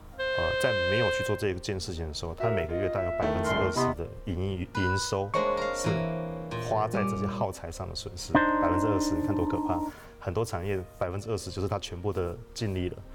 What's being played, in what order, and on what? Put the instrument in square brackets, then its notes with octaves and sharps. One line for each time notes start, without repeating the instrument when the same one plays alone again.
[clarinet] C5
[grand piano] F#4 A#4 [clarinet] E5
[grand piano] F4 [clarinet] D#5
[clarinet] E5
[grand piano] D#3 A3 E4
[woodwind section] C2 F#2 C6 [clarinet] A#4
[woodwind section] C3 B3 [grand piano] E4 B5 C6 [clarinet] D#5
[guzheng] B4
[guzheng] G#3 A#3 D4 [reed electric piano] C5 C#5 C#6
[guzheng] A#4 F5
E3 A#3
A#2
[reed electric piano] G3 D6 [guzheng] C#4
[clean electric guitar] D4 D#4 C5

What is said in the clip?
呃，在没有去做这件事情的时候，他每个月大概有百分之二十的营营收是花在这些耗材上的损失，百分之二十，你看多可怕！很多产业百分之二十就是他全部的尽力了，